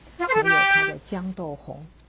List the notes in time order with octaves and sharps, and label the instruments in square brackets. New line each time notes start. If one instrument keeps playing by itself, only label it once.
[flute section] F4
C5
A4
G4